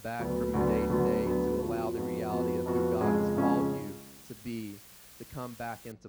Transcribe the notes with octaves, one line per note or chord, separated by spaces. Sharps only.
D2 D3 F#3 B3
D2 D3 F#3 B3
D2 D3 F#3 B3
D2 D3 F#3 B3
F2 F3 B3 F#4
F2 F3 B3 F#4
F2 F3 B3 F#4
F2 F3 B3 F#4
F2 C#3 G#3 C#4 G#4
F2 C#3 G#3 C#4 G#4